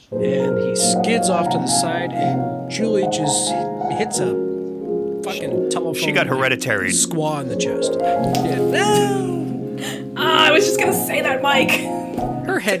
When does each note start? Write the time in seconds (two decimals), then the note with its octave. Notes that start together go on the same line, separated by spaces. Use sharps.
0.11 A#2 F#3 A#3 D#4 G#4 C5
0.39 A#4
0.45 G#4 C5
0.78 A#2 F#3 A#3 D#4 C#5 F5
0.95 D#5 F#5
1.12 C#5 F5
1.29 F5 G#5
1.46 C3 F3 A#3 D#4 F#5 A#5
1.68 F5 G#5
1.90 D#5 F#5
2.13 C3 F3 A#3 D#4 F5
2.23 F#5
2.33 C#5 F5
2.79 D#3 G#3 D#4 C5 D#5
3.02 D#5 F#5
3.19 G#5
3.24 F#5 A#5
3.46 D#3 G#3 D#4 F5 G#5
3.81 F#5
3.88 G#5
3.96 D#5 F#5
4.13 F3 G#3 C#4 F#4 A#4
4.80 F3 G#3 C#4 F4 G#4
5.25 D#5
5.33 C#5
5.41 C5
5.47 F3 C4 D#4 F#4 A#4
6.15 F3 C4 D#4
6.81 F3 A#3 C#4
7.41 C#5
7.49 F3 A#3 C#4 G#4 C5
7.65 A#4 C#5
7.82 C5 D#5
7.99 C#5 F5
8.15 C3 F3 G#3 D#4 F5 G#5
8.32 D#5 F#5
8.49 F4 G#4
8.67 F4 G#4
8.83 C3 F3 G#3 D#4
9.50 C#3 G#3 C4 D#4
10.17 C#3 G#3 C4 D#4 F#4
10.50 G#4 C5
10.78 G#5
10.84 A#2 F3 C4 D#4 D#5 F#5
11.10 C#5
11.17 C5 D#5
11.50 A#2 F3 C4 D#4 F#5 A#5
11.84 F5 G#5
12.18 C3 D#3 A#3 C#4 D#5 F#5